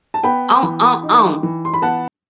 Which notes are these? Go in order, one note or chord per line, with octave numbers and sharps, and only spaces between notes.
A5
B3 G5 B5
E3
D#4
E3
C6
B5
B3 F#5 A5